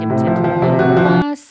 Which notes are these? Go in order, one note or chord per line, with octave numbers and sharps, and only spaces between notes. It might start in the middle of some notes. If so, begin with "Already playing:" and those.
Already playing: A2
C3
F3
F3
C3
C3 F#4
F3